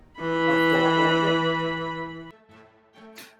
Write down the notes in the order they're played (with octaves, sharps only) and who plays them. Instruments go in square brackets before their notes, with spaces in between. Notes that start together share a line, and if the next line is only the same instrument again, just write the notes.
[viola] E3 B5